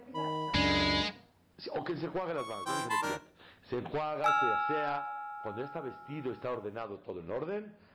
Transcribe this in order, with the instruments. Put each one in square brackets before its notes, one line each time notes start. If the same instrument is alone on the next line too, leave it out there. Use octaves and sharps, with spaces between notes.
[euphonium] D#3 [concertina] B5
[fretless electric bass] C#2 F#2 C#3 [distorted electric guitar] G#3 [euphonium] D4
[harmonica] C#6
E3 C5 G5
A5 B5 C6
D#3 D4 A#4
[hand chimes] G#5 E6 F6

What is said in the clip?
saliendo del baño. O que se enjuague las manos, no dice netilat. Se enjuaga, se asea. Cuando ya está vestido, está ordenado todo en orden,